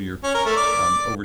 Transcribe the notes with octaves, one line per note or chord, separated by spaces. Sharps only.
C#4
A#4
A3
D5